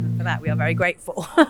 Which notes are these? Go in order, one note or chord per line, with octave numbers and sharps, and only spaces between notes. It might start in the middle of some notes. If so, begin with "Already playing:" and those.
Already playing: A#2 F3 A#3
A#2 F3 A#3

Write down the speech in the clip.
And for that, we are very grateful.